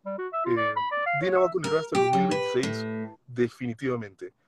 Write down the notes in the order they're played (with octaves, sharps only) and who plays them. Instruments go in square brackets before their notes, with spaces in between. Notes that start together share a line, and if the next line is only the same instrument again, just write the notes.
[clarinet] G3
F#4
E5
F4
D5
B5
D5
F5
C#5
E5
[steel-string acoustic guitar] A#4
G4
F#3
B4
A2